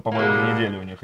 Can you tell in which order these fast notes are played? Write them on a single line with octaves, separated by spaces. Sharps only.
A#3 B2 G#3 G3